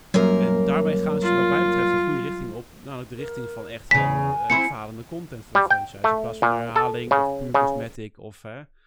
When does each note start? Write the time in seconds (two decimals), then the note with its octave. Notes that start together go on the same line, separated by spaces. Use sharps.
0.14 F#2 F#3 G3 A#3 A#4
1.23 F4
3.17 A#4
3.91 E2 C#3 G#5 B6
4.50 C4 E4 C5 C#7
5.55 G3
5.70 G5
6.04 A3
6.42 A#2
6.76 A4
7.11 C#3
7.54 C#3